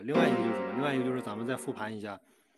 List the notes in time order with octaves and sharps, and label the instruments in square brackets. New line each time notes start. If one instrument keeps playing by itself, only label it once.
[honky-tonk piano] F#3 G3 A#3 C4